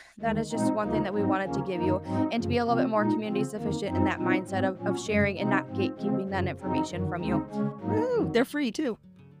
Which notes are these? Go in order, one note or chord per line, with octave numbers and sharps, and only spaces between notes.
D#2 D#3 G#3
A#2 F3 G#3 C4 D#4
D#2 C#3 F3 A#3 D#4
G#2 F#3 C4 D#4
D#2 C#3 F3 A#3 C#4
F#2 D#3 A#3 D#4
G#2 F#3 C4 D#4
F#2 C#3 F3
C3 F3 C4
A#2 G#3 D#4
C#3 F3 C4
F2 D#3 A#3
F#2 F3 C4 D#4
A#2 F3 C4 D#4
G#2 F#3 C4
A#2 F#3 C#4
F#2 C#3 G#3
C3 F3 C4 D#4
G#2 F3 C4
C#3 F3 G#3 C4
F#2 C#3 F3
F#2 C#3 F#3 C4 D#4
F#2 D#3 F#3
D#2 C#3 G#3 C4 D#4
C#3 G#3 C#4
G#2 F#3 A#3 D#4
F2 D#3 F#3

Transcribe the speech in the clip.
that is just one thing that we wanted to give you and to be a little bit more community sufficient in that mindset of, of sharing and not gatekeeping that information from you. Woo! They're free too.